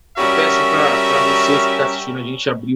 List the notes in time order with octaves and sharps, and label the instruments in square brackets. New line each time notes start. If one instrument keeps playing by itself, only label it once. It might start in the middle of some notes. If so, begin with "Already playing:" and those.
[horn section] G3 C#4 F#4 A#4 E5